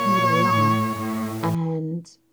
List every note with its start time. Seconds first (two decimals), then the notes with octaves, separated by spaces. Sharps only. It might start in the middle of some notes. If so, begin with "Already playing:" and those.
Already playing: A#2 C#5
0.53 A2
0.96 A2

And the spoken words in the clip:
who they are and